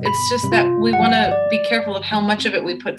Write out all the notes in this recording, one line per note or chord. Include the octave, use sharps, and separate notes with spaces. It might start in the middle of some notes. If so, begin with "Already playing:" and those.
B5
F4
F#5
D5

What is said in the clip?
It's just that we want to be careful of how much of it we put